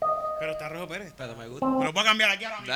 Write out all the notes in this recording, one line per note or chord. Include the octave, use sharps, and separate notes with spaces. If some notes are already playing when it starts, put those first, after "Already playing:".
D#5
C4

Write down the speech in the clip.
Pero está Rojo Pérez. está- Pero me gusta. Me lo puedo cambiar aquí ahora mismo.